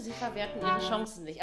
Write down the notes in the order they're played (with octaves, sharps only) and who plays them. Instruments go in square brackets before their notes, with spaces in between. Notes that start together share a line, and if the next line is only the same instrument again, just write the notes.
[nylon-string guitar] C3
D2
D3
[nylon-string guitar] F#3 [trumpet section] F#4
[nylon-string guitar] D2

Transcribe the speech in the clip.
Sie verwerten ihre Chancen nicht.